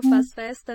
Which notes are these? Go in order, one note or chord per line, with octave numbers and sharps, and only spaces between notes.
C4